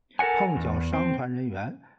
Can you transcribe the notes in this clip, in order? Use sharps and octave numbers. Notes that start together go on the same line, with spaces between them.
A4 A#4 D#5 F#5 G#5
E2
C4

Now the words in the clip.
碰巧商团人员